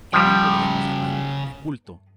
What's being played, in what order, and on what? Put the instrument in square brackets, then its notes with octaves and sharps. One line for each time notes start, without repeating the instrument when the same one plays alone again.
[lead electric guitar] C#3 G5 [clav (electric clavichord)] F3 G3